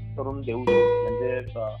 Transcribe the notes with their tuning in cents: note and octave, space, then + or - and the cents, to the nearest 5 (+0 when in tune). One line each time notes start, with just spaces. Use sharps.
B4 -30